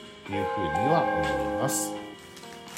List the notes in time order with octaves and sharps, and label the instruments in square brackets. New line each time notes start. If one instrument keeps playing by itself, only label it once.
[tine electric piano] A#4 G#5 [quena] C5
[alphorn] G#2 [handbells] G5 [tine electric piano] G#5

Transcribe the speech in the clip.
いうふうには思います。